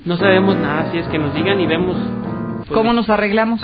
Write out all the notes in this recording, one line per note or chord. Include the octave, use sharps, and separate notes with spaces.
A2 F#3 B3 D#4 F#4
A#2 G3 B3 D4 G4
B1 B2 F#3
F#1 F2 C#3
A2 E3 G3 C4 F4
E1 D#2 D#3 G3
A#1 A#2 G3 B3
B1 A2 F3 A#3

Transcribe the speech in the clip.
No sabemos nada, así es que nos digan y vemos. Pues, ¿Cómo nos arreglamos?